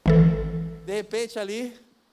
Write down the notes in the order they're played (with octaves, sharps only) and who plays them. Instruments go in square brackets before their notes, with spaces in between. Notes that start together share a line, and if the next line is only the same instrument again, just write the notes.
[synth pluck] G#1 E3 A4